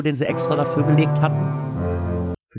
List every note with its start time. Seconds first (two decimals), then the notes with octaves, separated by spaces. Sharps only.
0.28 C3 E3
0.76 B2 D3
1.23 A2 C3
1.71 F2 A2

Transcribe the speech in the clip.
den sie extra dafür gelegt hatten. Für